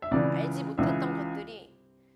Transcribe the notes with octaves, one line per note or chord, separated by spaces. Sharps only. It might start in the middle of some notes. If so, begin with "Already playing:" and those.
E5
C#2 C#3 E3 D5
C#2 C#3 E3 E5